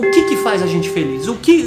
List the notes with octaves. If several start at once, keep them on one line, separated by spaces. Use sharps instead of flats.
G4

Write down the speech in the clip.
o que que faz a gente feliz? O que,